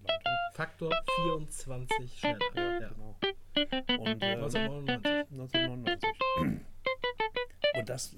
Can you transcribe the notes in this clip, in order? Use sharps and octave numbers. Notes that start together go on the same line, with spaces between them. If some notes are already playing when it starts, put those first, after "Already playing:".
E5
F5
E5
C5
A4
D4
B4
F4
G4
D4
C4
B3
A3
G3
A3
B3
D4
E4
F4
A4
C5
C5
B4
A4
B4
D5
E5